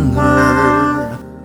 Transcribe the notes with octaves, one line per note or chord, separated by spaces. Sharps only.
D4
C5
D4